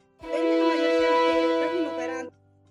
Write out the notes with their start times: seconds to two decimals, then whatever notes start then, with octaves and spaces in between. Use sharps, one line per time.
0.25 E4 B4